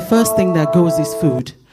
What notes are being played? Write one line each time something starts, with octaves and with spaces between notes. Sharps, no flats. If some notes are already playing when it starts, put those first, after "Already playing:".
Already playing: E4 E5
A3
A3 E5
E4
G5
A3
E5
E4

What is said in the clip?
first thing that goes is food.